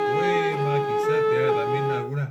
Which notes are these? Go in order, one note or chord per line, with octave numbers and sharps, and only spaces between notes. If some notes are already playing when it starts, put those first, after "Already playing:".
Already playing: G#4
G#4
A4
G#4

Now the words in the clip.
poema, quizá te haga también algunas